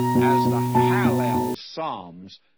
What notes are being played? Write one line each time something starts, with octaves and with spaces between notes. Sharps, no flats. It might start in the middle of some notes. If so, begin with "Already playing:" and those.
Already playing: B2 A#5
B2
B2
B2 A5
B2
B2